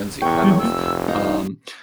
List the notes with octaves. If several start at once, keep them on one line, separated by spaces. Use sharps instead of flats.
E2 G5 C#6
F1 E6
D#4 F5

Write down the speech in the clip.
in the kind mm-hmm. of um,